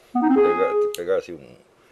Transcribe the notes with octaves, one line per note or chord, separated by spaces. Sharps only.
B3
D#4
C4
G#4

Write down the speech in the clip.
pegar, pegar assim, um